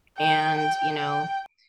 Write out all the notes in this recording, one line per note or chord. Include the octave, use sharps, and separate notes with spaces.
G5
G5
G5